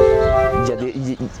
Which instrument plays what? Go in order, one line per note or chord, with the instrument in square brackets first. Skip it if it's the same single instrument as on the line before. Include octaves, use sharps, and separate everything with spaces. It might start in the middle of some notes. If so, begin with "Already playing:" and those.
Already playing: [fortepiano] G4 C5 [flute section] A4
[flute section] E5
G4
G4